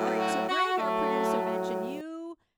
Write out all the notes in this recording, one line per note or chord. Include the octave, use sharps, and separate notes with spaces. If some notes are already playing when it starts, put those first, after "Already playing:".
Already playing: A2 F#3
F#4
F#4
A2 F#3 A3